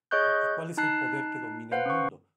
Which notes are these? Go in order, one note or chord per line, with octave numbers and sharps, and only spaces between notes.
G#4 C#5 D#5 C#6 F#6 G6
D#4 A5 F#6 C7
B4 C5 F5 F#5
C#4 C#6